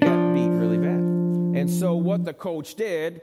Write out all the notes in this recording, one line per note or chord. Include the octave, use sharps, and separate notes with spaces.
F3 D4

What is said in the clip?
got beat really bad. And so what the coach did,